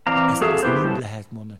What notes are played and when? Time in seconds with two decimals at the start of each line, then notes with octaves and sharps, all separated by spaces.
0.07 E3 C4 D5 F5 A#5
0.41 F#4 G#4 A4 E5 F5
0.63 B3 E4 G4 B4 C5
0.84 G3 G#3 C#4 A5